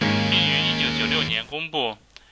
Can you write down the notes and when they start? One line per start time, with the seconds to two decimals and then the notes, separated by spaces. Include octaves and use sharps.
0.02 D#2 G#2 A#3 C#4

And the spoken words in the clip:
并于一九九六年公布。